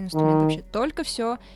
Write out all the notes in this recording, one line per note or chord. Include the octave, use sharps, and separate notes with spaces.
D#3